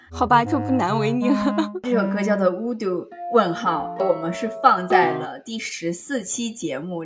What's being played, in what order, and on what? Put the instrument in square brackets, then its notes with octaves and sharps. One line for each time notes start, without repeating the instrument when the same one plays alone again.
[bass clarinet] E2
D3
G#2
C#3
G#3
G3
[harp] F4
F3 D4 A4
A#4 C#5 E5
[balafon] F#4 F#5 [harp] G5 D6
[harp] C3 D#3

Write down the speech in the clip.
好吧，就不难为你了。这首歌叫做《Voodoo》问号，我们是放在了第十四期节目。